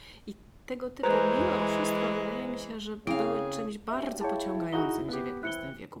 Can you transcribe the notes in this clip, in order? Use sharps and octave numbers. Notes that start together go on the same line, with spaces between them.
E3 G#3 B4 C5 A#5
C#3 C4 E4 G#4 F5
G2 B2 E5
E4 G#4 C#5 F5 G5 A5
D#4 F#4 G#4 G7
B3 G4
E3 C4 E4 F#6 C#7 G7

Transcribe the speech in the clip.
I tego typu miłe oszustwa wydaje mi się, że były czymś bardzo pociągającym w XIX wieku,